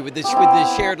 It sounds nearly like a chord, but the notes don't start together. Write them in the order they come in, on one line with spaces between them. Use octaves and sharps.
G4 B3 C4 E4